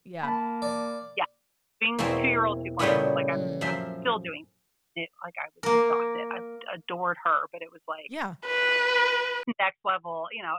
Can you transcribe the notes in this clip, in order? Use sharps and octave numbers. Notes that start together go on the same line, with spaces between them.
A#3 A5 B5
D5
E2 B2 E3 A#3 C4
A#2 C#3 G3 A3 B3 E4
F#2 F3 E5 C6
A#3 A#4
B4